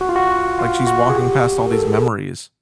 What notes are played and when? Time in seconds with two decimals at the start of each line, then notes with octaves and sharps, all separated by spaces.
0.01 F#4
0.09 F4
0.16 F#4
0.59 F4
0.87 F#4
1.10 G#4
1.16 G4
1.63 A#4
1.72 A4
1.87 G#4